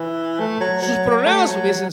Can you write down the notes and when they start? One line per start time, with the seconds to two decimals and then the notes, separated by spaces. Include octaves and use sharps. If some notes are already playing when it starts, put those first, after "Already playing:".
Already playing: E3
0.39 A3
0.60 F#3
0.82 F#3
1.26 A3
1.47 F#3
1.69 F#3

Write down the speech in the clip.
sus problemas hubiesen